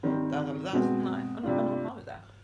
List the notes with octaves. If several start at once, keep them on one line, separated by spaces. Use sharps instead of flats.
D#3 G3 C4
B2 G#3 C4
C3 G3 D4 F4